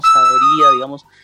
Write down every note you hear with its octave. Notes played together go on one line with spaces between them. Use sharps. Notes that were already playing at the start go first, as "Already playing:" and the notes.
E6
E6
D#6
D#6